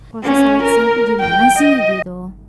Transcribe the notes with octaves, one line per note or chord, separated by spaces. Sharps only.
C#4
A#4
G5
D#5